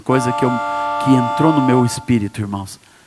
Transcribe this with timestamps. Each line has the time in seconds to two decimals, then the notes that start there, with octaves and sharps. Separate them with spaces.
0.10 D4 F5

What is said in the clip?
coisa que eu que entrou no meu espírito, irmãos.